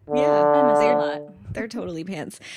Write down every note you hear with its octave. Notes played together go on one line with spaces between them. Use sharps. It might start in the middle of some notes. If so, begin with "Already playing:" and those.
D3